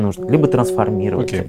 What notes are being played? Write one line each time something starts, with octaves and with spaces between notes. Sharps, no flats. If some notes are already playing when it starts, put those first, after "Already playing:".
F#3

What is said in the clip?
нужно, либо трансформировать okay.